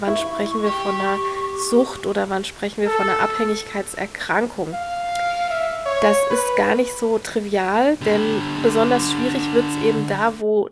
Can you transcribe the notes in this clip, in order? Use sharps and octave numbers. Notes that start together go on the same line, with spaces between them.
E4 C#6
G4
A4
F5
E5
C#5
B4
D3 G4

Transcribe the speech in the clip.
wann sprechen wir von einer Sucht oder wann sprechen wir von einer Abhängigkeitserkrankung? Das ist gar nicht so trivial, denn besonders schwierig wird's eben da, wo